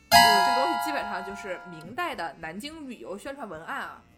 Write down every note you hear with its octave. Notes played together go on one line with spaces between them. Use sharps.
F5 G#5 A#5 B5